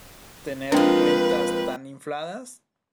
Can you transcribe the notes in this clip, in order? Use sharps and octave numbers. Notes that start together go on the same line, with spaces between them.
F3 G#3 A#3 C4 D4 B4 G5